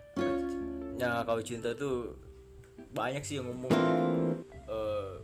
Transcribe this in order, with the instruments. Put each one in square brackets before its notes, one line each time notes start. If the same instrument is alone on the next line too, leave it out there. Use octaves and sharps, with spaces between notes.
[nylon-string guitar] C#4 F4 C#5
[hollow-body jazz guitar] E3 A3 A#3 C4 D4 F4